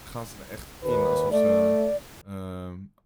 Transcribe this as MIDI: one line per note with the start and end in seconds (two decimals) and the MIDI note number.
0.83 1.29 39
0.83 1.29 71
1.31 1.87 57
1.31 1.96 74